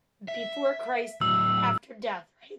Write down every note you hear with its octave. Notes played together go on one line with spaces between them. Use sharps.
E5
A2 F#3 E6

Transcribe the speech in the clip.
before Christ and after death, right?